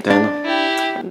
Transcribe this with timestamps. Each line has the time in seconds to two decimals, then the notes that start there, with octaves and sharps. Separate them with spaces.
0.10 D4
0.45 E4 G4